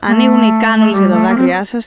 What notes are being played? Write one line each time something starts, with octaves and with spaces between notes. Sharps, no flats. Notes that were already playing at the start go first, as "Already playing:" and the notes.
A#3
A3
A3
G3
A3
A#3
C4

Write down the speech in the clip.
Ανοίγουν οι κάνουλε για τα δάκρυά σας.